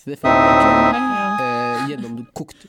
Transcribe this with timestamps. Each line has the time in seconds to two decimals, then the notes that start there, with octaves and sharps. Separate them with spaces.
0.24 D2 A2 C4 D#4 E5 D#6
0.92 G#5 D#6